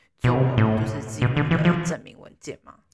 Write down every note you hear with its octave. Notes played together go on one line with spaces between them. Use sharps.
B2
C3
A2
B2
D3
E3
F3